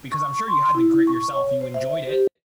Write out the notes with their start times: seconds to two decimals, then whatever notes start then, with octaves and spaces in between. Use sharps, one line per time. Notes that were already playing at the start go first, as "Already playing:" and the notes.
0.12 C#6
0.48 C6
0.75 E4
1.07 C#6
1.33 C#5
1.61 C5
1.74 E5
1.94 C5
2.07 G4